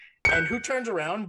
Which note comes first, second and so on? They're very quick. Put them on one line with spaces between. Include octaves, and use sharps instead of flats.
C#7 G6 F#6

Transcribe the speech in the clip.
and who turns around